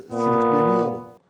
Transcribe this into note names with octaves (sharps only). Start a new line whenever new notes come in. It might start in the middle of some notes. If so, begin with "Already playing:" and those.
A#2 B3